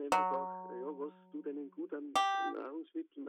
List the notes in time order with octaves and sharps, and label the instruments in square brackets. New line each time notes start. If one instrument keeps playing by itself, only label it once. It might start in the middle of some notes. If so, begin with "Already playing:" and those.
[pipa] F#3
G4